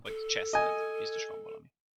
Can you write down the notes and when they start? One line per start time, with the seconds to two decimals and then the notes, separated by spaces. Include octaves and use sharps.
0.06 A4
0.53 D#5 G#5